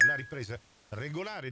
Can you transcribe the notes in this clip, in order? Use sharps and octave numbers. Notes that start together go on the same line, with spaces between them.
G#6